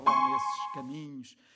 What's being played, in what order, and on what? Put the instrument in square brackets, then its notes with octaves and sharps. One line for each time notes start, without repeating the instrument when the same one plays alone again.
[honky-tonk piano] G#5 C6 C#6